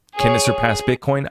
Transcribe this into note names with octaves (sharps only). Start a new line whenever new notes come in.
G#4 C#5
G#4